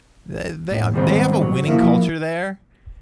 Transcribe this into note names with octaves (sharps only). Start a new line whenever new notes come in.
A2
G#2 D#3 G3 B3 C4
F#3
F3 F#3 A#3 E4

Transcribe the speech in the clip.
They they, um, they have a winning culture there,